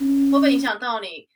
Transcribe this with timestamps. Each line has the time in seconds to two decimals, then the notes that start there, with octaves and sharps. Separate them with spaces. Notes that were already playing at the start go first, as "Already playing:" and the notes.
Already playing: C#4